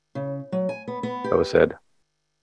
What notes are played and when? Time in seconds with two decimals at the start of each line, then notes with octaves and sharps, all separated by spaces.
0.15 C#3
0.52 F#3
0.69 G#5
0.88 B3
1.03 B3
1.24 G4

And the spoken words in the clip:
To said,